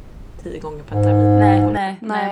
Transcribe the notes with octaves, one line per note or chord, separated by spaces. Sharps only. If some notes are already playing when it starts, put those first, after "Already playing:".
G#2